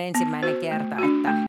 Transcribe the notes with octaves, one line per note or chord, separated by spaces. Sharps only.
B3
F#4 C5
A3
D4 F#4
A3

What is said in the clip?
ensimmäinen kerta, että,